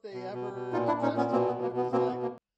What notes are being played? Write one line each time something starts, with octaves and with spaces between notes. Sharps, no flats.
B2
B2
B2
A#2 D#4 F4
D4 E4
A#2
C#4 D#4
A#2 B3 C#4
B2 A#3 C4
B3
B2
A#3
B2 B3
B2 A#3 C4
B3
B2
A#3